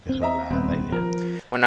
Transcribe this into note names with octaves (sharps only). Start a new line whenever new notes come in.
C4
D#5 E5 A#5
D#1 B3 C4
F3 A#4